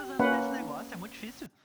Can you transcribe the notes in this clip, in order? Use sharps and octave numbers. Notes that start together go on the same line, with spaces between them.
A#3 C#4 B4 F#5